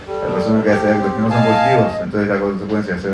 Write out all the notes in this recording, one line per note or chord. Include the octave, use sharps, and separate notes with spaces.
G3 A4
G4
C4
D#5 F5 G#5 A5